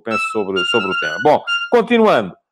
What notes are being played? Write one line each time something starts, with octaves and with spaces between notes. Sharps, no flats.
E6
F6
F6
E6
F6
F#6
F6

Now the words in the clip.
penso sobre, sobre o tema. Bom, continuando.